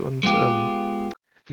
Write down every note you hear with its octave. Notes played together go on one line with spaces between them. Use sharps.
G#3 B3 F4 G4